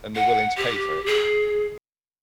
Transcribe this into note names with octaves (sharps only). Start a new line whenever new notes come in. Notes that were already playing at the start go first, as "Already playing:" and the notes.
F#5
G4
G#4